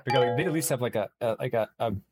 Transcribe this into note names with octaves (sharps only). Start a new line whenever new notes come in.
G#5
B4
F5
D5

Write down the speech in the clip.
because like, they at least have like a, a like a, a